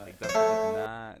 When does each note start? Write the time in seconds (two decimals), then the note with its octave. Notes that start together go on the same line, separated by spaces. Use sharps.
0.24 C5
0.29 C#5
0.35 A3